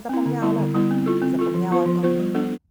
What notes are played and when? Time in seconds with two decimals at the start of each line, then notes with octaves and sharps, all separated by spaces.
0.09 C4 E4
0.25 D3
0.42 G3 B3 E4
0.58 D3
0.74 G3 B3 E4
0.91 C4
1.06 F4 A4
1.22 C4
1.39 F4 A4
1.54 F3
1.71 B3 F4 C5
1.86 F3
2.03 B3 F4 C5
2.19 G3
2.35 B3 D4 A4